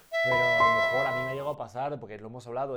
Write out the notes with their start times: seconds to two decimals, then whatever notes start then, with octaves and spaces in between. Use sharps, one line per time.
0.12 E5
0.32 B5
0.60 C6